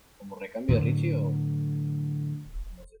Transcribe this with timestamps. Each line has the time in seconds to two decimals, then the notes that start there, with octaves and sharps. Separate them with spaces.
0.69 A2 D3 F#3 B3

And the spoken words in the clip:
como recambio de Richie o. No sé.